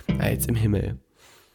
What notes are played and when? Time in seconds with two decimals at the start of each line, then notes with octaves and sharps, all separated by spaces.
0.09 C2 D#3 E3 G3